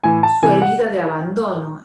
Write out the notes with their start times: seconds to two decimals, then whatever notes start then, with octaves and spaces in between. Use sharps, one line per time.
0.04 A2 E3 G#5
0.23 A5
0.43 C3 E3 G#5
0.62 F#5